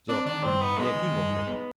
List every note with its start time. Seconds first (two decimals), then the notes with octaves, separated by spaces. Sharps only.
0.09 C4 D4
0.26 D#3 D4
0.44 G2 C4
0.61 B3 D#4
0.78 G#3 B3
0.95 D#3
1.13 G2
1.30 D#4
1.47 B3